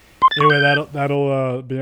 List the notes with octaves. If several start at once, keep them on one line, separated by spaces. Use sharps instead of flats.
C6
A6
C#6
G6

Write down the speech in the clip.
anyway, that'll that'll uh, be.